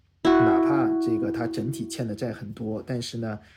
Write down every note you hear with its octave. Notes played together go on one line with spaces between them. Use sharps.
E4 F#4